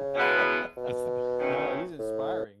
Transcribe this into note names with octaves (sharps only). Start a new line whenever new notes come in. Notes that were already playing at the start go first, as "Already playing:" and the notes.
Already playing: C#3
E2 B2 G#3 B3 E4
B2
E2 D#3 A3 C#4
A2